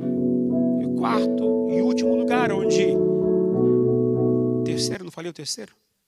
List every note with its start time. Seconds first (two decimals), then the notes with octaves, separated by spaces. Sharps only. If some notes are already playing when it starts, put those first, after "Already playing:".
Already playing: C#3 F#3 B3 E4
0.16 C#3 F#3 B3 E4
0.46 C#3 F#3 B3 E4
0.78 C#3 F#3 B3 E4
1.08 B3 E4 A4 C#5
1.38 B3 E4 A4 C#5
1.68 B3 E4 A4 C#5
2.00 B3 E4 A4 C#5
2.30 D#3 F#3 A3 E4
2.60 D#3 F#3 A3 E4
2.91 D#3 F#3 A3 E4
3.21 D#3 F#3 A3 E4
3.51 B2 A3 D#4 F#4
3.82 B2 A3 D#4 F#4
4.13 B2 A3 D#4 F#4